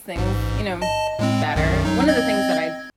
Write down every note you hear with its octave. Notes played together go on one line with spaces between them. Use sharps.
A1 G#2
D#5 A5
A2 G#3 C4
B1 F#2 D#3
F#3 D#4
C4 D#5 G#6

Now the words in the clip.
things, you know, better. One of the things that I